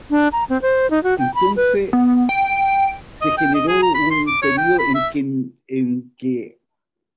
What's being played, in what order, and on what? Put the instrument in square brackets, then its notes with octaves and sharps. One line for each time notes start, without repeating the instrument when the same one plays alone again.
[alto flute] D4
A#5
C4
C5
D#4
F#4
G5
B5
B4
[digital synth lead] B3
G5
[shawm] D#5
G5
D#5
G#4
A#5
B5
C6
D6
C#5
G5
B5
E5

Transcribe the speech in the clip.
Entonces, se generó un periodo en que,